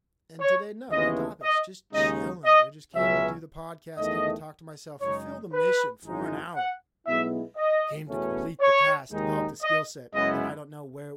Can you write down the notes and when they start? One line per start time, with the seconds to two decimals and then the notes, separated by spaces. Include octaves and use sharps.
0.39 C#5
0.90 D#2 C#3 E3 G#3 B3 D#5
1.41 D#5
1.92 D#2 C#3 G#3 D#4 D#5
2.44 D#5
2.95 C#2 B2 F#3 C#4 E5
3.97 E2 D#3 A3 D#5
5.00 F#2 C#3 G#3 D#4 C#5
5.52 B4
6.03 G#1 F#2 E3 G#3 D#4
6.55 F#5
7.05 B1 B2 G#3 B3 E4 E5
7.56 D#5
8.08 E2 B2 A3 C#4
8.60 C#5
9.11 D#2 D#3 G#3 D#4
9.62 D#5
10.13 F#2 C#3 G#3 B3 E4 D#5